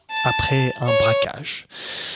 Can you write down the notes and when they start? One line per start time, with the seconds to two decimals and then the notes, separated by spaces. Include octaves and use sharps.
0.11 A5
0.86 C#5